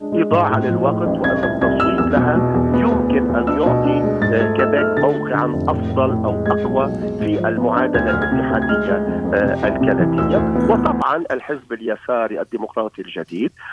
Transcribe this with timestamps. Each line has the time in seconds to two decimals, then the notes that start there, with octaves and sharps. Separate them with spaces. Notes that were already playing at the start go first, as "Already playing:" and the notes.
Already playing: G#3 D4
0.12 G#3
0.31 G#2
0.50 A2
0.68 F3
0.87 A2
1.06 A1
1.24 C2 G#6
1.43 C2 G#6
1.61 C2 G#6
1.80 C2 E6
1.98 E2 E6
2.17 B2
2.36 B2
2.54 E2
2.74 B3
2.91 D2
3.10 B3
3.29 D2
3.47 D4 E6
3.66 B2
3.85 D4
4.03 G#3
4.21 G#2 A6
4.40 A3 G#6
4.59 A3 E6
4.78 A3 F6
4.97 D3 A6
5.15 A3
5.34 D3
5.53 F1
5.71 A2
5.90 A2
6.08 A2
6.27 G#3
6.46 G#3 G#6
6.64 B1
6.83 B1
7.02 G#3
7.21 G#2
7.38 F3
7.57 B3
7.76 D4
7.94 D2 G#6
8.08 D2 F6
8.22 G#6
8.32 C3
8.50 D2
8.62 G#6
8.69 G#3 F6
8.88 G#3
9.07 F2
9.25 F2
9.44 C3
9.62 C2
9.81 C3
10.00 E3
10.18 D2 E6
10.37 D2
10.55 B3
10.74 B3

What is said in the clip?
إضاعة للوقت وأن التصويت لها يمكن أن يعطي آه، كيبيك موقعا أفضل أو أقوى في المعادلة الاتحادية آه، الكندية. وطبعا الحزب اليساري الديمقراطي الجديد